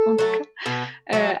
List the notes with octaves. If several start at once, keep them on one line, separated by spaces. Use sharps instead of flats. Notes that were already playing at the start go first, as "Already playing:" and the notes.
Already playing: A4
F#3 A3
B2
F#3 A3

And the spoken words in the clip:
en tout cas, euh,